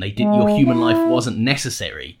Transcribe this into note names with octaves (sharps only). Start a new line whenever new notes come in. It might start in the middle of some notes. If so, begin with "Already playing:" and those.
G#3
E4